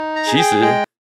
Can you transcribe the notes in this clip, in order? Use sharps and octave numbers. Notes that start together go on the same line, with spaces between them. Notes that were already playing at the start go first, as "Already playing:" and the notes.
Already playing: D#4
A#5
G#4
G5
G#3 G5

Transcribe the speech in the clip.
其实。